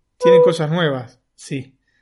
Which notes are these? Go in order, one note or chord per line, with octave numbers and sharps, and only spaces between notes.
B4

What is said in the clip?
tienen cosas nuevas, sí,